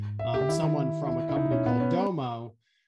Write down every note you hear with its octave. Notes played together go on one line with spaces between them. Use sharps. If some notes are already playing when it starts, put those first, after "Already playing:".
Already playing: G#2
E5
A#2
B2 G4
C#3
D#3 E4
D#3
E4
E4
C#3 D#4
B2 C#4
A#2 B3
B2 C#4